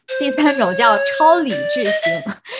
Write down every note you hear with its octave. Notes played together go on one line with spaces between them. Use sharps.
C5
C#5
D5
D#5
E5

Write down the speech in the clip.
第三种叫超理智型，